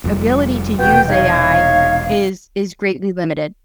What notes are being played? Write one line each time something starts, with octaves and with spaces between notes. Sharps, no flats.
F1 F2 G3
E1 C3 B3 F#4 G5
D#4 C#5 F5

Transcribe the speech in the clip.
ability to use AI is is greatly limited.